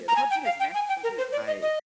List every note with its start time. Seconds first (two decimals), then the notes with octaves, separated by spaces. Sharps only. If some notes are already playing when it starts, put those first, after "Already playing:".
0.08 A#5
0.16 G#5
0.30 G5
0.45 F5
0.60 G5
0.74 G#5
0.89 G5
1.03 A#4
1.18 C5
1.32 D5
1.47 D#5
1.62 D#5